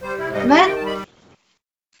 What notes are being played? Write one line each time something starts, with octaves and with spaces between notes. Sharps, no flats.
G3 C5
C3 E4
G3 D#5
C3 A5
D#3 G5
A5
G3 B5